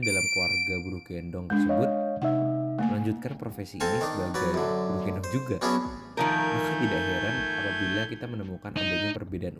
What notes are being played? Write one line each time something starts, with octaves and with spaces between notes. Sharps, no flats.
D7
G#3 D4 G6
C#5 D#5 F5
C3 D#4 E5 F#5
A3 A#3 G#5
C4 A4 F5 G#5
D#3 D4
F#3 B4 D5
F#2 D3
C5
F#3 B3 C#4 D4 E4 G#4
D#3 F3 A3 A#4 G#5 G6
D#4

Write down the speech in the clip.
dalam keluarga buruh gendong tersebut melanjutkan profesi ini sebagai buruh gendong juga maka tidak heran apabila kita menemukan adanya perbedaan